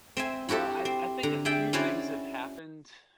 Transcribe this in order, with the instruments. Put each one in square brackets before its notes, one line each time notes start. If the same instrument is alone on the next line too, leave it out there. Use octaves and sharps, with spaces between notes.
[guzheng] C4 E5 G#5
E4 F#4 G4 A4 E5
C4
D3 A#5
G#4 D5 E5 G5
C#4 E4 F#4 C5 D5 G#5